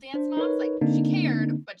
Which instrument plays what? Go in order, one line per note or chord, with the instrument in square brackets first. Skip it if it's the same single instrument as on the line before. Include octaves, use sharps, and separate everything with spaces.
[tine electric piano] D4 C5
D#4 A#4 B4 C#5
D3 A#3 C4 D4 D#4